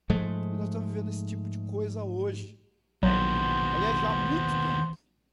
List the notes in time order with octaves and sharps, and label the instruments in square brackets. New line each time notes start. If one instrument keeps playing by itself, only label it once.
[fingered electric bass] G#2 F3 G#3 A3
[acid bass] A#1 [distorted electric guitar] D#2 B2 [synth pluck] F#3 [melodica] B3 C5